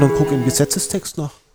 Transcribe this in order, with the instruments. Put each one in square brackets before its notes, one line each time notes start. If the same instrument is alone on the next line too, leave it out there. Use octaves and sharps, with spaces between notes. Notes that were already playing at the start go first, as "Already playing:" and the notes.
Already playing: [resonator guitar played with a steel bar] E3 [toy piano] B4
[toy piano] G#4
C#4